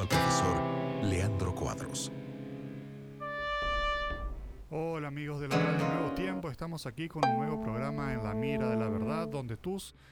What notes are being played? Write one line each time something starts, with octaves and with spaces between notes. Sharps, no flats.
C3 E3 G4
D5
D3 E3 F#3 G#3 B3 C#4
A#3 D#4 F4
A3 G5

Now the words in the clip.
al profesor Leandro Cuadros. Hola amigos de la radio Nuevo Tiempo, estamos aquí con un nuevo programa en la mira de la verdad donde tus